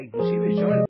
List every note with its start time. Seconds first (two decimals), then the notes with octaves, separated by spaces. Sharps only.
0.14 A#4
0.19 F3 G#4 C5
0.45 G#3
0.58 D5
0.68 C3 D#5